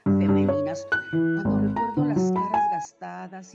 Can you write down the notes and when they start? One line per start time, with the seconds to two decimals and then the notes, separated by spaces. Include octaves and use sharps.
0.06 G2
0.29 G2
0.49 C#5
0.92 F#6
1.13 E3
1.45 G#1
1.76 A#5
1.97 D3
2.16 F#3
2.36 B5
2.54 G#5